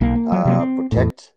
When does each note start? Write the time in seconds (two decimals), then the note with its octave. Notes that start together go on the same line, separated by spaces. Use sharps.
0.01 B1 A#3
0.15 A#3
0.32 F#3
0.45 C3 F#3 A#3
0.59 C4
0.92 E2 A2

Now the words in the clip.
uh, protect.